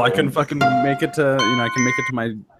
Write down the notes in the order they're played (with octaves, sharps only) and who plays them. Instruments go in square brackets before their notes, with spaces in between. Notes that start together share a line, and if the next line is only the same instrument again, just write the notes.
[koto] F5
[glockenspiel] C6 F#6 C#7
A#6 C7